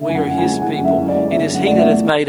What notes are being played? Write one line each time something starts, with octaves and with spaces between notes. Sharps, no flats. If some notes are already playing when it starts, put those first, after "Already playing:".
Already playing: D3 E5
F#2 G#5
F#5
C#4
G#5
G#3
D3 F#5
F#2
E5
C#4
D5
G#3
D3 E5
F#2
F#5
A3 D5
E5
F#3